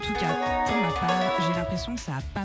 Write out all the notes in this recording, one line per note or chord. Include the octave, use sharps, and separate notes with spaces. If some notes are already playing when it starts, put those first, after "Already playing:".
Already playing: G#4
B3
C#5
D#4
G#4 D5
B3
C#5
E4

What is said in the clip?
tout cas, pour ma part, j'ai l'impression que ça a pas